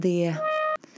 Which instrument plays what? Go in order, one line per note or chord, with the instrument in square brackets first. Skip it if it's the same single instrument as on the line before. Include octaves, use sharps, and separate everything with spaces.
[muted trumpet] D#5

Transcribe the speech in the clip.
det